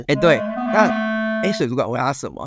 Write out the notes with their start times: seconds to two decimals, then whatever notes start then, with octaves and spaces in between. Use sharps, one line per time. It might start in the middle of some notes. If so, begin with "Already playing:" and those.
0.14 G#3
0.25 A3
0.36 G#3
0.45 A3
0.56 B3
0.67 A3
0.77 B3
0.86 A3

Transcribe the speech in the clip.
哎、欸，对，那哎、欸，水族馆喂它什么？